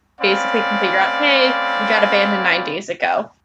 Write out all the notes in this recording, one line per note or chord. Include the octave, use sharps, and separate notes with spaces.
A3 C4 C#4 D5 F5 B5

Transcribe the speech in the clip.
basically can figure out, hey, you got abandoned nine days ago.